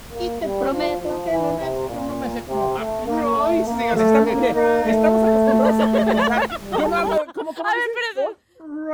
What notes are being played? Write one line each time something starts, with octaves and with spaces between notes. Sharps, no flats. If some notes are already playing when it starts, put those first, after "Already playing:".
A#3
G3
F3
F3
E3
C3
A#2
C3
A3
A#3
A3
A#3
A3
A#3
A#3
A3
G3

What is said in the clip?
Y te prometo Prometo. que lo nuestro no me sé cómo va, pues. Royce, dígale. Estamos, mire, estamos acostumbrados a prejuzgar. Yo nada más, ¿cómo, cómo?